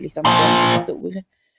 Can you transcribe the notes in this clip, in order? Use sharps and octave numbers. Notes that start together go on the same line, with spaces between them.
A#2 F3